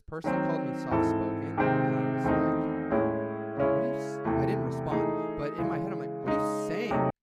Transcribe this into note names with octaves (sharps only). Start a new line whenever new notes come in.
D#3 F#3 C4
G#2 E3 C4 E4 A4
C3 D#3 G#3 C4
E2 D#3 A3 C4 D#4
A2 G#3 C#4 E4
C#3 G#3 C#4 E4
E2 C3 E3 A3
E3 A3 D#4 G#4
C#3 E3 G#3
C#3 G#3 D#4
C3 F#3 A3 D#4